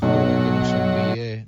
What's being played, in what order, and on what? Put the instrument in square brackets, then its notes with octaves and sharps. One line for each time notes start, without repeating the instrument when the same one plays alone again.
[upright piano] B1 [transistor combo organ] F#3